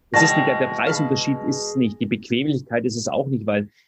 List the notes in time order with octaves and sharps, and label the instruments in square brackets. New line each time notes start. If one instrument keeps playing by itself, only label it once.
[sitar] E2 B2 G#3 [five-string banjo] F#4 A5 [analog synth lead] G5 [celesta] A#6
[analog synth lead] G#4 [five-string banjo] F5 A5 B5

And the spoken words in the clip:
Das ist nicht der, der Preisunterschied ist nicht, die Bequemlichkeit ist es auch nicht, weil